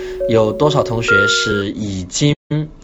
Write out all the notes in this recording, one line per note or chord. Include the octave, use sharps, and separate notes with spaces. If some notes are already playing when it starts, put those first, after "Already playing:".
Already playing: F#4
C#5
F#4
A#4 F6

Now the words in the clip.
有多少同学是已经